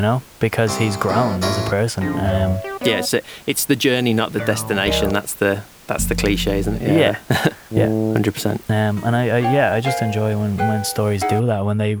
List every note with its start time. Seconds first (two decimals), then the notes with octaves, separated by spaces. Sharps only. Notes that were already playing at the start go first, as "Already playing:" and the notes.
0.67 C2 C4
1.09 A#1 B2
1.42 A1 E3 F4 A#4 C#5
2.01 C#2 D3 F3 A#6
2.25 E2 C#5 E5
2.64 G4
2.81 B3 C#5
4.38 D#2 A2 D5 F#6
4.86 C#2 F3 A#4 D5 D#5 G#5
5.98 F#1 F3
7.72 A2
8.97 D#4
9.40 D4 C#5 G5
9.85 A#4 C5 F5 G#5
10.58 G#4 B4 G5
11.21 D#4 E4 G#4 F#5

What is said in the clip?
know, because he's grown as a person. Um, Yeah, it's it's the journey, not the destination. That's the that's the cliche, isn't it? Yeah. Yeah. hundred percent. Um, and I, I, yeah, I just enjoy when, when stories do that, when they